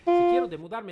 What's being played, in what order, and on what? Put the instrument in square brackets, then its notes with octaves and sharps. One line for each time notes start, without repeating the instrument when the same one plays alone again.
[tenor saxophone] F4